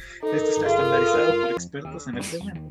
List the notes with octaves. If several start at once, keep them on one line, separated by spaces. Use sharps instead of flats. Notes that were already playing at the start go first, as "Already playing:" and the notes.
D#4 A4
A#4
A4
F4 G#4
A#4
A4
A#4